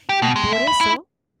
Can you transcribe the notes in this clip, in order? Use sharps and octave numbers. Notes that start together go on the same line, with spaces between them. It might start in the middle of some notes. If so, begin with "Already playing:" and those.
G4
B2
G#3
E5
B5
E4